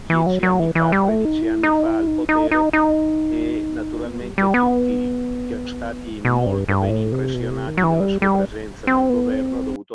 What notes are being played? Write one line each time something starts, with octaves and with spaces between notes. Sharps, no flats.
E3
F#3
F#3
E3
E3
G3
A3
D#4
E4
D#4
E4
D#4
D#4
D#4
D#4
B3
G3
G3
B3
B2
G2
G2
A2
C3
B2
C3
D#3
F#3
E3
G3
G3
C4
B3
C4